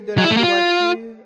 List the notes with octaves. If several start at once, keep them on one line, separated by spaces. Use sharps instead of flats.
F#3
E4
A3
A#3
F4